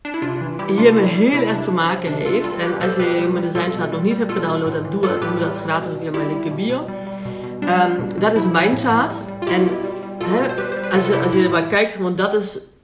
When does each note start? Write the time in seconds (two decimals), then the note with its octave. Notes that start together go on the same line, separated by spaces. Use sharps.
0.05 D4
0.14 E4
0.22 C3 D4 F4
0.41 E3
0.59 G3 E4 G4
0.78 C3 D4 F4
0.96 G3 E4
1.14 G3
1.33 C3 E4
1.51 C3 D4
1.71 F3
1.89 F3
2.07 C3 D4
2.26 C3 F4 A4
2.44 G3 F4 A4
2.63 G3 G4 B4
2.81 B2 A4 C5
2.99 B2 G4 B4
3.18 G3
3.37 G3
3.55 B2 F4 A4
3.74 B2
3.92 G3
4.11 G3
4.29 B2 F4 A4
4.48 B2
4.66 A2
4.85 E3
5.03 G3 F4 A4
5.21 A2 G4 B4
5.40 G3
5.59 G3
5.77 B2
5.96 B2
6.14 G3 E4 G4
6.33 G3
6.51 B2
6.69 B2
6.88 G3
7.07 G3
7.25 B2
7.43 B2
7.62 G3 D4
7.80 G3
7.99 B2
8.17 B2
8.36 F3 E4
8.54 F3
8.73 A2
8.92 A2
9.10 G3
9.28 G3
9.42 F4
9.47 B2 E4 G4
9.65 B2
9.84 G3
10.03 G3
10.21 B2 F4 A4
10.40 B2
10.49 C5
10.58 G3 G4 B4
10.72 G3 C5
10.84 B4
10.94 C3 F4 A4
11.05 A4
11.13 C3 E4 G4
11.32 A2 E4
11.50 E3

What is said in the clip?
hiermee heel erg te maken heeft. En als je Human Design Chart nog niet hebt gedownload, dan doe, doe dat gratis via mijn link in bio. Ehm, dat is mijn chart. En als, je, als je erbij kijkt, gewoon dat is